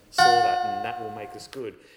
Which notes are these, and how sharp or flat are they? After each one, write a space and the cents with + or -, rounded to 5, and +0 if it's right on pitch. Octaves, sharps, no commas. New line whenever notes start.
F4 +40 F#5 +0